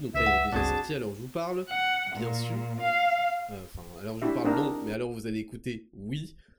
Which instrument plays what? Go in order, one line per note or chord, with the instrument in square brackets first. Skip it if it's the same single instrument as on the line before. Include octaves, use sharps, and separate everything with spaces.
[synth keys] C#2 B4 [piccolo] E5
[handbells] F#5
[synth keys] G1 C#2 C4 [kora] D4 F#4 G#4 [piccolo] A5
[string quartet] F#5
A#2
F5
[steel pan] D4 E4 G4 E5
C4 D4 D#4 A#4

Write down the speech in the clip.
Donc là, il est déjà sorti. Alors je vous parle, bien sûr. Euh, enfin, alors je vous parle non, mais alors vous allez écouter oui.